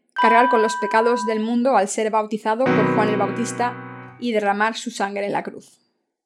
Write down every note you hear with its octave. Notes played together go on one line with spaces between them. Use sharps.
B5 G6
B2 D#3 F#3 B3 C4